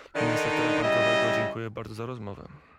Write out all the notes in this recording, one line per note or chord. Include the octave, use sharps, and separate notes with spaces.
D3 D#3 D4 D#4
C#3 G3 E4 D#5